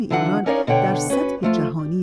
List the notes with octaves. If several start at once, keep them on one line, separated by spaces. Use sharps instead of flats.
D3 E3 F#3 D4 F4 F#5
C#4 D#4 A#4 C#5 D5 F5
B2 D3 C#5 F#5 G5
C#4 F#4 B4
F3 A3 F4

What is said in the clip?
ایران در سطح جهانی